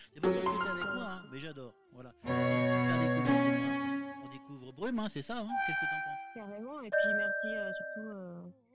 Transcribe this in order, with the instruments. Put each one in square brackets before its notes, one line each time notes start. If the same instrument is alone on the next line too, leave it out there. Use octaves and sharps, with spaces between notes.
[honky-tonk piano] F#3
C6
F6
F6
[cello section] B2 C#5
C#4
[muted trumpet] G5
[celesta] D5 D#5 G6